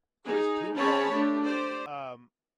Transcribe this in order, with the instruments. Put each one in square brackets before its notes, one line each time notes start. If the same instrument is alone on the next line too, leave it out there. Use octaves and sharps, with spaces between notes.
[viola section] D#4 G#4
C4 C#4 G#4 C#5 A5 B5
A3 D4 G4
G4 C5 D5